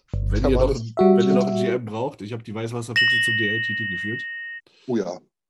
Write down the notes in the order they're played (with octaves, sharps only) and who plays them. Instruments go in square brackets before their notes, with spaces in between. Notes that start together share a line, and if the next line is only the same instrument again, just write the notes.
[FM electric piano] G1
G3 F#4 E5
[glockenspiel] A#6 E7 F#7